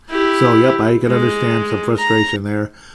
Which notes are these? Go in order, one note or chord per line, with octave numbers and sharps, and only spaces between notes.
E4 G4
G#3
A#5